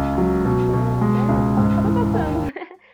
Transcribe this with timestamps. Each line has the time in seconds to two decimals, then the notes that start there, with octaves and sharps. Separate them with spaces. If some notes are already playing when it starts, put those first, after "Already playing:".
Already playing: C#2
0.18 F#3
0.45 B2
0.73 B2
1.01 G#3
1.29 C#2
1.57 G#2
1.84 E3
2.14 D#2